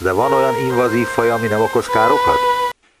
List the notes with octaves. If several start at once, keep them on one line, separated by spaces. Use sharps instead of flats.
A#4
C5
B4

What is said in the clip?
De van olyan invazív faj, ami nem okoz károkat?